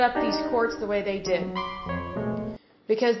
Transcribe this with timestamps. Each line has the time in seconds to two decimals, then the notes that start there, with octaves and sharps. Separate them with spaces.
0.15 D4 D#4 G4
1.26 F#3
1.56 B5 C6 D6
1.86 F2 C#5
2.16 B2 G#3 A3